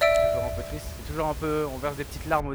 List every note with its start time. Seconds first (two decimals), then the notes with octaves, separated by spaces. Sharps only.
0.01 D5 E5 E6 D7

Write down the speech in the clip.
C'est toujours un peu triste, c'est toujours un peu, on verse des petites larmes au